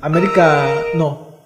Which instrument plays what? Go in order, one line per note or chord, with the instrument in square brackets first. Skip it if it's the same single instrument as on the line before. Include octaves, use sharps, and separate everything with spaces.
[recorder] A#4 [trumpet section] D#5 A#5 [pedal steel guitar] E6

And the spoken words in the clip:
América. No.